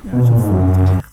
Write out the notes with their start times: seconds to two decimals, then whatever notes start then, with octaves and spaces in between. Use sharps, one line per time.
0.13 B2
0.25 A#2
0.38 G#2
0.50 F#2